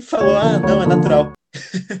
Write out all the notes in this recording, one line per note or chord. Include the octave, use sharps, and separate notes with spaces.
D2 C#5
D3 F3 A#3
D2 C#5
D3 F3 A#3
D2